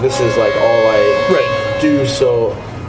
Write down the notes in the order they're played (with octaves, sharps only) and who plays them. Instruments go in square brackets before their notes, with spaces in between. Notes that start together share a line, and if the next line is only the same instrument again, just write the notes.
[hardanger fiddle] C5 C#5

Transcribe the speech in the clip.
This is like all I Right. do. So